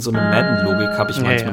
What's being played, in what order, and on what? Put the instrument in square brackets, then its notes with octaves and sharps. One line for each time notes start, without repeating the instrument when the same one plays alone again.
[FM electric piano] F3 F#3 [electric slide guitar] G#3 [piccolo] F6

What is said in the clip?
so eine Madden-Logik, habe ich manchmal ja.